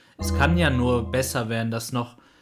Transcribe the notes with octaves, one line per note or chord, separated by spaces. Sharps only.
G1 E2 C6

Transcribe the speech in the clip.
Es kann ja nur besser werden, dass noch